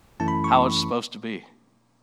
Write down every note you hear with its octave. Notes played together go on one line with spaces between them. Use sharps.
F#2 E3 A3 C#4 E4 A5
B5
C#6